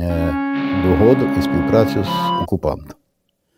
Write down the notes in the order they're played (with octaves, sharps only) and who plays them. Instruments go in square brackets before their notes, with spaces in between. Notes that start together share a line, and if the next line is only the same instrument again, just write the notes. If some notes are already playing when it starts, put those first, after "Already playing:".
[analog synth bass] C#4
[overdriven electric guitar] C#2 C3
[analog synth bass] F3 [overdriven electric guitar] B5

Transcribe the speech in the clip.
догоду і співпрацю з окупантом.